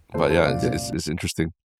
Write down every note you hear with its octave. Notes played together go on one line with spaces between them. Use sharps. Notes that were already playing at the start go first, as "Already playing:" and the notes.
F2 D3 A3 A4 C5
A4 C5
C2 A#2 A3 D5 F5